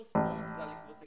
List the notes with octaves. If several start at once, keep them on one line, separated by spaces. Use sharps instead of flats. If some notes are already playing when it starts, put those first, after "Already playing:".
A1